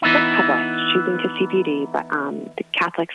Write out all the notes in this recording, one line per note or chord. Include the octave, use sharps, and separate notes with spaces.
E3 B3 D#4 E4